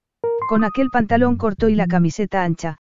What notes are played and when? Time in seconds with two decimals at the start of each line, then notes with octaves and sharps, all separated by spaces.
0.24 A#4
0.42 C6
0.59 D#6
1.10 F#2
1.58 D2
1.77 F3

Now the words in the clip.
Con aquel pantalón corto y la camiseta ancha,